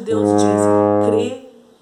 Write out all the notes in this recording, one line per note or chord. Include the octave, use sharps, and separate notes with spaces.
G#2